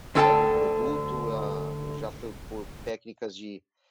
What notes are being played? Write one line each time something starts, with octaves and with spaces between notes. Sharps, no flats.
D2 D3 A4 F5 G5 A5